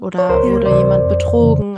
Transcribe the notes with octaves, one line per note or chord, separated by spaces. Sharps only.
C#5
C#2 A#4 C5
C3 E3 C5 D5
F2
C#3 E3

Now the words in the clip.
oder Ja. wurde jemand betrogen?